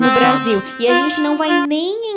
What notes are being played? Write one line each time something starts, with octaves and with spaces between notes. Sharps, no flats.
C4
F4
F4